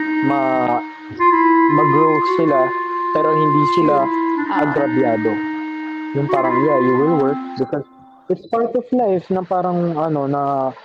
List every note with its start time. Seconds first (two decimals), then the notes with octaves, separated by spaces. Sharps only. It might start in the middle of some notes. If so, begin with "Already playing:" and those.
Already playing: D#4
1.20 F4
1.32 E4
1.69 F4
1.89 F4
2.08 F4
2.27 F#4
2.45 F4
3.99 E4
4.37 D4
4.45 D#4
4.53 D4
4.76 D#4
6.29 F#4
6.36 F4
6.43 E4
6.50 F4
6.62 E4
6.67 F4
6.99 B3
7.05 C4